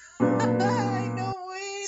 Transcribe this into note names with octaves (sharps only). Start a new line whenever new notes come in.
A#2 F#3 B3 D4